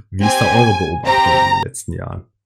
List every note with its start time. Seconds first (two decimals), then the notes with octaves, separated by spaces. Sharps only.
0.22 C4 G4 G#5
1.05 C4 G4 A#5